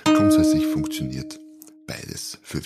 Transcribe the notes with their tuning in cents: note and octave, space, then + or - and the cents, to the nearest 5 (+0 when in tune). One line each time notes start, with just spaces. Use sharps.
D#4 -5